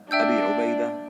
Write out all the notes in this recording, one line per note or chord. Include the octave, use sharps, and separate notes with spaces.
D4 E5 G5 E6 G6